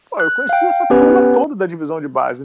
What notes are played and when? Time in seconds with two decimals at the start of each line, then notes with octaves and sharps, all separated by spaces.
0.20 F#6
0.49 F5 G5
0.90 B3 C#4 G4 B4